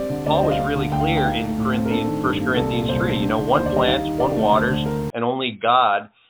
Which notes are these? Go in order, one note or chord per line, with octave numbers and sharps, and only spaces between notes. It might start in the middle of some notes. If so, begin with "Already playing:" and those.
Already playing: G3 C4 D5
D3
D2 D5
C5
G3 D#5
F5
D2
D3
D2 G5
F5
A3
G5
D#4 F5
A3
A2
C4
A#4
D4 A4
D#3
G2
A#3
C2 A4
A#2
C2 C5
A3
D4
D3
D#2 C5
D5
G3 D#5
D#4 F5
D#3
C3 D5
A3
D2 C5
D3
A#4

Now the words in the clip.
Paul was really clear in Corinthian, First Corinthians three. You know, one plants, one waters, and only God